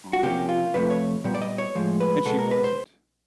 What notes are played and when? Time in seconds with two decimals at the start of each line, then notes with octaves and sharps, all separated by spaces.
0.13 F#4
0.23 C3 F3 A#3 C#4 G4
0.49 F4
0.74 F2 C3 F3 A3 B4
0.90 C#5
1.24 A#2 G3 B3
1.35 D5
1.41 D#5
1.58 C#5
1.75 A2 F3 G#3
2.00 B4
2.25 B2 G#3 B3 A4
2.39 A#4
2.51 B4
2.64 C5